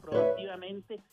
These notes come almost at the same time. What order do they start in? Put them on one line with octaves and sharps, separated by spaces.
C#5 B4 E5